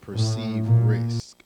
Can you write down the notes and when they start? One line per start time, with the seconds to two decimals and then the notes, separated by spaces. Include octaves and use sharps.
0.15 A2
0.65 A#2